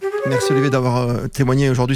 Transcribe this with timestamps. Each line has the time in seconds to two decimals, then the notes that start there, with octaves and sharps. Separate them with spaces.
0.02 G4
0.12 G#4
0.21 C#5
0.31 B4
0.41 G4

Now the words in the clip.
Merci Olivier d'avoir euh, témoigné aujourd'hui.